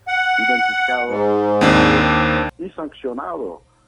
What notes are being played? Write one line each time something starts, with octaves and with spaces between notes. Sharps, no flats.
F#5
G#2
D#2 C4 D4